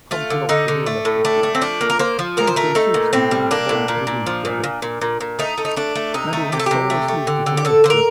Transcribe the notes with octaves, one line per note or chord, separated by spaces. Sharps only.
A3 F4
D3
D3 D#4
D3
A3
A2
A3 D4
A3
C4
F3 D4
A#3
A#4
A#3 C5
F3
A#2 A#4
C5
A3 A#4
A3 D#4
A#2
A2 C4
G3
A#3 D4
A2
A#2
A#2
F3
A#2
A#2
A#2
A#2
A#2
A3 D#4
A3
D#4
A3 D4
A3
C3 D#4
A3
C3 G4
A4
C3 G4
A3
A3
D3
D3
G4
D3 A4
D3 C5
A#4